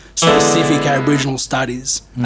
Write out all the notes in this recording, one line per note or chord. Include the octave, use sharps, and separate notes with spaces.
E3
D3 G#3 B3 E4 A4